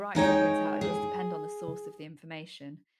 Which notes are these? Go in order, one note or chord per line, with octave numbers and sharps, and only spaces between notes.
G#3 D#4 C#5 G5
G#4